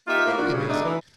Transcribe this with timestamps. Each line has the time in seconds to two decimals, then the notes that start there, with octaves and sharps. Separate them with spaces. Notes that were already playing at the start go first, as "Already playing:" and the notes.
0.07 A#3 D#4 F4 G4 E5
0.26 A2 A#3
0.38 A#2 F3 A#3 D4 F#4
0.52 G2 C#3
0.68 B2 D3 A3 D4 D#4
0.84 E3